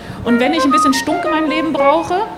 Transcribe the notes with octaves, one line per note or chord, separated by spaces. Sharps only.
A#4
F#5
C5
D#6
A#5
F5
D#5
C5
C#5
G#5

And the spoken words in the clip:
und wenn ich ein bisschen Stunk in meinem Leben brauche,